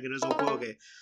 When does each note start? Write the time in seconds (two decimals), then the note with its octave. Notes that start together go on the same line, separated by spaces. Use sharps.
0.22 E4
0.31 D#4
0.39 C#4
0.47 A3